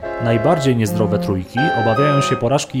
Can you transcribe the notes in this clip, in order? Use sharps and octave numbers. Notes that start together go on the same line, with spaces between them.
G#3 C#4 F4 C5 E5
F3
F2 C3 C#4 A4 G5
E3 F#3 G3 C5 C#5 D#6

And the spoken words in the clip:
Najbardziej niezdrowe trójki obawiają się porażki